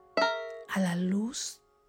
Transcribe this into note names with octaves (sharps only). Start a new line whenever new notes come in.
A#4 E5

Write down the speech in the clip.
a la luz